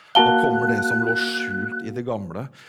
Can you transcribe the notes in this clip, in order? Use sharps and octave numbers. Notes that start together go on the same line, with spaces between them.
A#3 F#4 F5 A5 F#6 G7